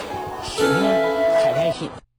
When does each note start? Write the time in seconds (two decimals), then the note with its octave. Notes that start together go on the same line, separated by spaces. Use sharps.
0.58 C#4 A4 B4 F5
0.82 E5